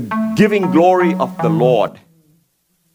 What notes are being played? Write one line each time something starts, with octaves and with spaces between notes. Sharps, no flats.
A3
G#3
F#3
F#3
E3
D#3